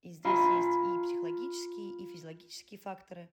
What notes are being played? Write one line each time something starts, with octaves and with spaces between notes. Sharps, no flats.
F4 F5 G#5 A#5 B5